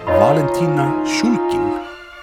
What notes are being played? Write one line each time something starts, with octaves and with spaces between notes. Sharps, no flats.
C#4 D#4 F4 C#5 D#5 B5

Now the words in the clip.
Valentína Sjúlgin